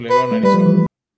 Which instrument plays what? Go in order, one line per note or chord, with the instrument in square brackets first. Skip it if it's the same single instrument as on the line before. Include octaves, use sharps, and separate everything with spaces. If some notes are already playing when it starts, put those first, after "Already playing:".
[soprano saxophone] B4
[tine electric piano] A3
[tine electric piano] G3 [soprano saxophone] B4
[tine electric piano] F3
E3